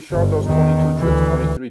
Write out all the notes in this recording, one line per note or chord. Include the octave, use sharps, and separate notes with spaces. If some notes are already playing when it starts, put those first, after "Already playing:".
G1
E2 D#3
D2 E3